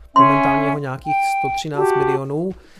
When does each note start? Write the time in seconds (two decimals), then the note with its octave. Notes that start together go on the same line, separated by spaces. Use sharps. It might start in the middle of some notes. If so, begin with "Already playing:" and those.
0.16 C#4 E5 G#5 C6
1.06 G5
1.75 F#4 G4 A5